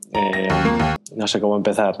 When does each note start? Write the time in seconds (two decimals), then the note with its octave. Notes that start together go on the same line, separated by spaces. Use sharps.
0.15 A#5
0.33 A#6
0.50 D#2
0.65 A#3
0.80 D#2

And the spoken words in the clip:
Eh, no sé cómo empezar.